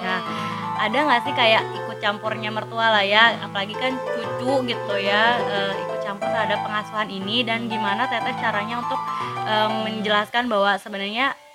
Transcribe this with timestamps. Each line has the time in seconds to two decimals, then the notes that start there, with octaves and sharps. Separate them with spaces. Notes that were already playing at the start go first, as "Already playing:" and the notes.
Already playing: B2
0.09 B5 D6
0.26 A2 E3 C6 E6
0.38 C6 E6
0.51 B5 D6
0.62 A5 C6
0.75 G5 B5
0.92 D6
1.01 A5 C6
1.25 B2 F#5 A5
1.41 G4 B4
1.58 F#4 A4
1.75 A4 C5
2.25 B2
3.24 A2 E3
3.74 A4 C5
3.90 A4 C5
4.06 B4 D5
4.23 B2 A4 C5
4.48 G4 B4
4.73 A4 C5
4.90 B4 D5
5.05 B4 D5
5.22 A2 E3 B4 D5
5.33 C5
5.38 G4 B4
5.55 G4 B4
5.72 A4 C5
5.89 C5 E5
6.22 A2 E3 E5 G5
6.38 F#5 A5
6.55 G5 B5
7.21 B2
7.71 F#5 A5
7.87 G5 B5
8.04 G5 B5
8.20 A2 E3 G5 B5
8.37 F#5 A5
8.53 C6 E6
8.70 B5 D6
8.83 A5 C6
8.94 B5 D6
9.07 C6 E6
9.20 B2 B5 D6
9.36 G5 B5
9.52 F#5 A5
9.69 E5 G5